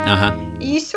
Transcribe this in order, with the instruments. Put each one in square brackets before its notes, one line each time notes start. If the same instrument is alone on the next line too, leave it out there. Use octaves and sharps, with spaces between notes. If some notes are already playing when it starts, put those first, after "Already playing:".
Already playing: [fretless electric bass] G2 [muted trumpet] D#4
[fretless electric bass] E2 G#2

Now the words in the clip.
Uhum. Isso